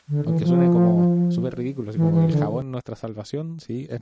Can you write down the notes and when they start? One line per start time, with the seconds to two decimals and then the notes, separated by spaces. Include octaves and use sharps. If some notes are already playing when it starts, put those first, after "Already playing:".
0.09 D3
0.25 E3
0.43 F3
1.96 E3
2.13 E3
2.31 D3